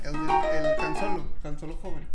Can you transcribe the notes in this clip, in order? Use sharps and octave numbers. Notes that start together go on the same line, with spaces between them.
D#4
F#4 G5 A#5
E4 D#5
D#5
F#4 A5
D#4 F#4 G#5